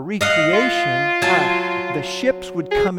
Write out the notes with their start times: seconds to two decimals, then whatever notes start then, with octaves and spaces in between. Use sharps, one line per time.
0.21 D#5 F5 F#5
0.54 F4
1.22 F#3 G#5 A5
2.71 G#4